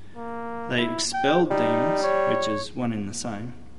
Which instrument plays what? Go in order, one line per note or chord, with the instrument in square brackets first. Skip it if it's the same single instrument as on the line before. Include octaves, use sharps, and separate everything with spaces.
[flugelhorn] A#3
E4
G5
[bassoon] G3 [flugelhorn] D#4
[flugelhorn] C#5